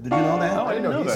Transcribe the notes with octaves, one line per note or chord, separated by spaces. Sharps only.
D4 F4 F5 F#5 C#6